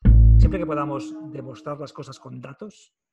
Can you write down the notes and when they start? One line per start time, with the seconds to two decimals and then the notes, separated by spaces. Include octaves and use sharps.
0.05 A1
0.43 D#4